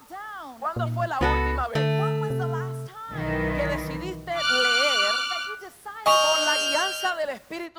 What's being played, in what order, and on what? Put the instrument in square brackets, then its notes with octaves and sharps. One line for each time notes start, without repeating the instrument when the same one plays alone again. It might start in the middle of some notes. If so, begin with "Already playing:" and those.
[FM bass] A#2
[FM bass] C#2 [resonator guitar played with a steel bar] B3 F#4 A4
[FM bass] D3 [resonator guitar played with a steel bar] A3
[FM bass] C3
[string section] B1 D#3 E3
D6 F6 F#6
[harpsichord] D#5 [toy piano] G#5 C#6 [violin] F6 G6